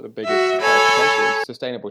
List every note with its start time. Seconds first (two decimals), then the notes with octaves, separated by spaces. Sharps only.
0.23 F#4 E5
0.60 A4 C#5 G#5 B5